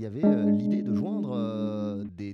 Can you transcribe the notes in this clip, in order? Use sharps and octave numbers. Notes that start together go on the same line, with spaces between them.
G#3 D4